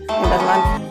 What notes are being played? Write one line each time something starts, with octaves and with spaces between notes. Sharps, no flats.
A3 A5
B3 A4
C#4 C#6
A5